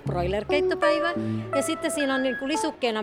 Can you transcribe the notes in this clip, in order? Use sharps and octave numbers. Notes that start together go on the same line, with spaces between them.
C#2
F#4
D5
A2
E5
G#6
A4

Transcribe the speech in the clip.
broiler-keittopäivä, ja sitten siinä on niin kuin lisukkeena